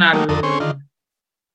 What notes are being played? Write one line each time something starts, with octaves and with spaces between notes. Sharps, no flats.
F#3 G3 A3 A#3 D#4
F2 D3 A4 A#4 D#6
C4 C#4 G#4 C5 C#5
D3 D#3 F4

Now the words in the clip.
al,